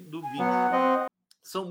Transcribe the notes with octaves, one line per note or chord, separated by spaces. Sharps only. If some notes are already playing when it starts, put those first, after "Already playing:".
G#5
F#3 B3 F#5
C4 D#5